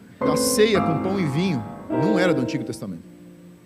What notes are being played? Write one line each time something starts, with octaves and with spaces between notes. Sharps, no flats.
D2 C4 C#4 B4 C6 C7
G#1 E2 C4 F5 D6 E6
D#4 E4 G4 A#4 C5